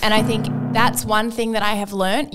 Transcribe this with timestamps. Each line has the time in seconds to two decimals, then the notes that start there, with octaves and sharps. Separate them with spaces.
0.17 A#2 D3 G#3 B3